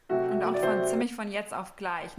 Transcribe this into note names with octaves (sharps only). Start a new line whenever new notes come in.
C3 F#3 A3 F#4
D5
C3 F#3 A3 C5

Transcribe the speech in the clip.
Und auch von ziemlich von jetzt auf gleich.